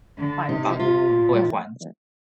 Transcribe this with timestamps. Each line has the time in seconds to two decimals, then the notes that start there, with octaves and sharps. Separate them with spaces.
0.18 D3
0.49 C3 D#4
0.79 F4
1.10 A#2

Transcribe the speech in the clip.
环境，对环境。